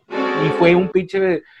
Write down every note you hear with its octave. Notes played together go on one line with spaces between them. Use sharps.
G#3 C4 C#4 F#4 A4 D5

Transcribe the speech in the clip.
y fue un pinche